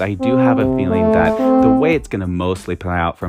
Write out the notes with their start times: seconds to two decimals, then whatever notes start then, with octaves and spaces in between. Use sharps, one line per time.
0.20 C4
0.57 C3
0.90 A3
1.39 C4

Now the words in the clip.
I do have a feeling that the way it's going to mostly play out for